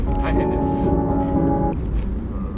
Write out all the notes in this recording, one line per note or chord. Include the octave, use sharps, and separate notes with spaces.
F#2
E3 A3 D4 F#4
F#2
E3 A3 D4 F#4
F#2
C#3 E3 G3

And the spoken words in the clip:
大変です、う